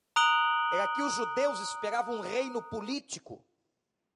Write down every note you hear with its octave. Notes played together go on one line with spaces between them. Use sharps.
A#5 D#6 F#6 D7 F#7 G7